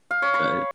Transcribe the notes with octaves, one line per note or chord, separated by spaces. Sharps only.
F5
C#5
B5